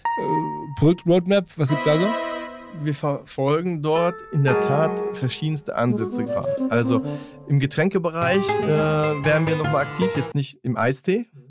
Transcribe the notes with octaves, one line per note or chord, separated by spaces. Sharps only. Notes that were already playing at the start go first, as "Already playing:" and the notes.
A#5
B3 E4 C5 D#5 E5 B5
A4
F#3 G#3 G#4 A#4 A5
G#3
F#4
B3
D5
C#5
C4
A#3
C4
D3
C3
G4
G#4
G#3
D#2
C5
E3
B3
F4
D3
A#4
E3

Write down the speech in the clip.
äh, Produkt-Roadmap, was gibt's da so? Wir verfolgen dort in der Tat verschiedenste Ansätze gerade. Also im Getränkebereich äh, werden wir nochmal aktiv, jetzt nicht im Eistee.